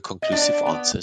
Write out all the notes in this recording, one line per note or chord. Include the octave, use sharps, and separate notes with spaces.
D#5
B3 D4 D5
B3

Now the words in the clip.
conclusive answer.